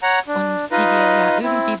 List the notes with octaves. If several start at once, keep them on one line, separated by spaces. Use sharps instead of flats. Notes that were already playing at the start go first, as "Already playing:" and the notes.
C#5 F#5 A#5
D4
D#4 F4 B4 D#5
C4 E4